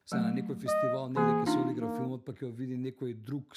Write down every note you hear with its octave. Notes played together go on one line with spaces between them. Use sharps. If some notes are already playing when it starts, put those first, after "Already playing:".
F#3 A3
D#5
E3 A#3 G#4
D4 D#4 F4
A#3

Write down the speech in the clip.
Сега на некој фестивал негде ќе се одигра филмот, па ќе го види некој друг